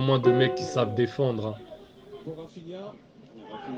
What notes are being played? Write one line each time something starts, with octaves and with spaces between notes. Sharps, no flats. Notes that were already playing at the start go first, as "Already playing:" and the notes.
F#4 C5